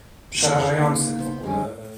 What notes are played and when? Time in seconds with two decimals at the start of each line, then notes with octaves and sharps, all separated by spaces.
0.38 A#3 C4 E4
0.56 E4 G#4 B4
0.76 C#3 A#3 D#4
1.19 B3 C5
1.43 F2 D3 G3 G#3 C#4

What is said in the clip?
przerażających w ogóle e,